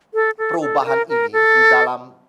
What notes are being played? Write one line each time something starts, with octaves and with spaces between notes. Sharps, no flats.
A4
A4
A4
A4
A#4
A#4
A4